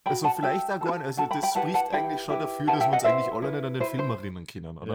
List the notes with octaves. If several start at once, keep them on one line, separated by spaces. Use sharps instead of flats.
A4 G5 B5
F#4
F#5 A5
F#4 A4 E5 G5
F#4 A4
F#4 A4 F#5 A5
G5 B5
G5 B5
E4 G4 B4 F#5 A5
F#5 A5
E4 G4 B4 G5 B5
E4 G4 B4
E4 G4 B4 F#5 A5
E5 G5
D#5 F#5
E4 B4 C5 E5
E4 B4
E4 B4 C5
C5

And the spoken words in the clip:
Also vielleicht auch gar nicht. Also das spricht eigentlich schon dafür, dass wir uns eigentlich alle nicht an den Film erinnern können, oder?